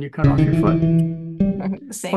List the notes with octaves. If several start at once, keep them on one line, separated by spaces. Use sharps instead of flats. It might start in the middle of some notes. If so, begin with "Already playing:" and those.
C#3
D#3
E3
E3
E3
G3